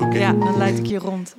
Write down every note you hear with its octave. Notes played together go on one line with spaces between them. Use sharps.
A#2 G#5
G#3
A#5
A#2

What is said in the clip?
okay. Ja, dan leid ik je rond.